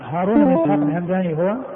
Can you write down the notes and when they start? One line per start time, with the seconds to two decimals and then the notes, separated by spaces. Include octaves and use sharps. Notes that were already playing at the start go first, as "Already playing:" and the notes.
0.35 D4
0.45 C4
0.55 E4
0.65 D3